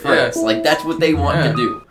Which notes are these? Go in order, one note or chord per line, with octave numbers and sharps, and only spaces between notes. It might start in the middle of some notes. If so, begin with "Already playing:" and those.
B4
E4
B5
E3
F2
D#3
D#6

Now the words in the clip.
friends. Like that's what they want Yeah. to do.